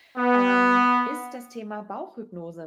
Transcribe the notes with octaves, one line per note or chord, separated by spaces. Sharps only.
B3